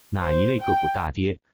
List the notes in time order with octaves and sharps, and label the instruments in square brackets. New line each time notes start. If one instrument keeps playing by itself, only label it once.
[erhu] C5
G5